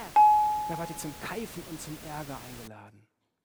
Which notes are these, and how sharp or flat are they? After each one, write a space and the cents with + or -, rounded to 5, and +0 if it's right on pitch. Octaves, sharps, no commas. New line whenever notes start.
G#5 +30